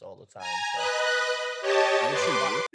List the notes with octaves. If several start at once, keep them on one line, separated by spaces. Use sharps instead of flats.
G#5 A#5
B4 D#5 F#6
G4 C#5 D#5 A5
B4 C6 D6